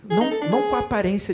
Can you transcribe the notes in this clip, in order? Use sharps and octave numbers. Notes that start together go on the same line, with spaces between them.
G#4
D#4
A4
D4
G#4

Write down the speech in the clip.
não, não com a aparência